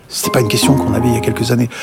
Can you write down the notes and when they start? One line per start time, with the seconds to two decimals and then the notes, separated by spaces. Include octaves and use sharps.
0.23 G#3 C6
0.62 F2 A#5
1.01 G#3 G#5